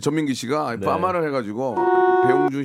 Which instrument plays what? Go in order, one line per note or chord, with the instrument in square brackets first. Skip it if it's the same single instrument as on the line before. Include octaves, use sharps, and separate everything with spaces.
[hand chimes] F4 A#5 [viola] F#4